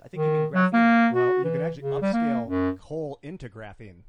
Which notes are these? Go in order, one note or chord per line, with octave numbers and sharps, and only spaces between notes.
D#3
F#3
A#3
F#4
E3
C#3
G3
A#3
F#2